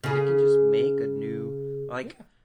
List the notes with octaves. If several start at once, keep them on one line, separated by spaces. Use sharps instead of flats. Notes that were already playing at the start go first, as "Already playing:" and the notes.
C#3 G#4